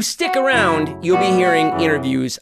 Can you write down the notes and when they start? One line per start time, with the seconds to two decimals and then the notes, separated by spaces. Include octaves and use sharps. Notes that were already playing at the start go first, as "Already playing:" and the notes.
0.22 F#4
0.52 F#2 C#3 F#3 A3 E4
1.12 A2 G3 B3 F#4
1.41 F#4
1.70 F#2 C#3 E3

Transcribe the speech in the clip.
stick around, you'll be hearing interviews